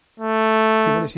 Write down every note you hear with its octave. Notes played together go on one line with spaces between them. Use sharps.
A3